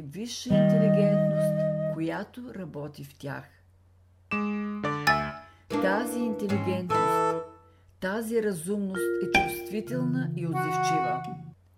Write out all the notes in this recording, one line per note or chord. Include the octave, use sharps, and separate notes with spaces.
D#3 G3 D#5
G#3 D6 E7
D3 D5 D6
D2 E5 G#5 E6 A6
E3 A#3 D4
G#2 C4 C#4
E3 E4 A4
F4 A#4
G5
C#3 E3
F#4 F#5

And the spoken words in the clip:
висша интелигентност, която работи в тях. Тази интелигентност, тази разумност е чувствителна и отзивчива.